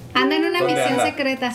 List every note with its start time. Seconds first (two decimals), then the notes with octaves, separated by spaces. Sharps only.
0.16 G4
0.61 B4 F#5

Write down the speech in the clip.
Anda en una ¿Dónde misión anda? secreta.